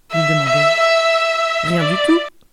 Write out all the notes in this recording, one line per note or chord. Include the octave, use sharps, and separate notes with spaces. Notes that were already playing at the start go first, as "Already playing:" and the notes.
E5
E5
E5
D5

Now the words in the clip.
lui demandai-je. Rien du tout.